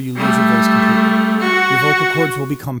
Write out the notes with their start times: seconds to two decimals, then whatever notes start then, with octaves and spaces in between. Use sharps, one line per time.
0.16 G3 A3
1.40 F#4